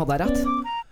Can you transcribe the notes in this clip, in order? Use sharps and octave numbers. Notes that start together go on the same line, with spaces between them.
B3 C#4 D5
D6
A#5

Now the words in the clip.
hadde jeg rett?